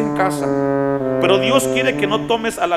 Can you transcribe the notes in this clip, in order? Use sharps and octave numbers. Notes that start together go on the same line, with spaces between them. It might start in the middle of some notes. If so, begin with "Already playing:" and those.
Already playing: D3
C#3
C3
C3
D3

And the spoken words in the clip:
en casa, pero Dios quiere que no tomes a la